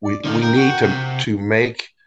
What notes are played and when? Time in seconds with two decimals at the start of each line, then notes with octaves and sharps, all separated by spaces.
0.05 D5
0.25 D3 F3 D#4
0.42 A#4 G5
0.57 F#4
0.84 C3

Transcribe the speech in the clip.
We we need to to make